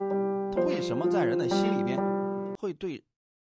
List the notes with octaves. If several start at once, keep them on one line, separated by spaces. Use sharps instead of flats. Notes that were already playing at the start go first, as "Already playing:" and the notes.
Already playing: G3 G4
G3
F3 C5
F3
G3
G3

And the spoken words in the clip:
他为什么在人的心里边会对